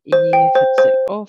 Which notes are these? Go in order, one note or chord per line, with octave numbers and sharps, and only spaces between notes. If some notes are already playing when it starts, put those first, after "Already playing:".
C5
G5
C5
C5